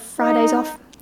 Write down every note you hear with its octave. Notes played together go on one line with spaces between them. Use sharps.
D#4